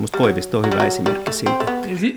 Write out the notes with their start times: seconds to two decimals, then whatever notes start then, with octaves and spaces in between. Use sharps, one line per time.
0.14 G3
0.23 F#3
0.64 F#3
0.71 G3
0.80 F#3
1.06 G3
1.27 A3
1.46 C4
1.60 A3
1.67 B3